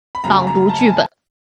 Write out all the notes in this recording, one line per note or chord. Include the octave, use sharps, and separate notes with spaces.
B5
F#2 C#3 F#3 A3 A#5
A#5
A5
G#5
A5